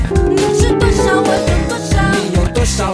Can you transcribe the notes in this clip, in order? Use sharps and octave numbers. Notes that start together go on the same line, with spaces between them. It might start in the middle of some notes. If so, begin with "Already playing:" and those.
Already playing: F2
F4 G4
D3
F#4 G#4
G#2 G4 A4
A4 B4
G#2
C#5 D#5
E3
E3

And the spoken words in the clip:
你吃多少？我有多少？你有多少？